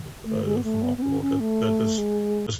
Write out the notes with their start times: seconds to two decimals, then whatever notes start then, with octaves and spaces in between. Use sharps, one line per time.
0.25 A3
0.45 G#3
0.56 B3
0.64 A3
0.83 B3
0.97 B3
1.02 C#4
1.22 C#4
1.40 A3
1.98 G#3